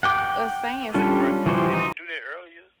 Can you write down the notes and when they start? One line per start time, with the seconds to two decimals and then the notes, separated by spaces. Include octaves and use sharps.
0.03 F#5 G5 D6
0.94 G3 C#4 D4 F4 A4
1.46 E3 F3 F#4 G4 C6
1.74 D#4